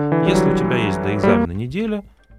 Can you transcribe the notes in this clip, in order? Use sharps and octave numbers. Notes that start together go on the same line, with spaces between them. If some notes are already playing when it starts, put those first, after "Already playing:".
Already playing: D3
E3
G3
F#3
G3
A#3